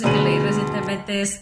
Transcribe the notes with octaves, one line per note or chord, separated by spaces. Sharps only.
D2 B2 G#4 B4 D#7 F#7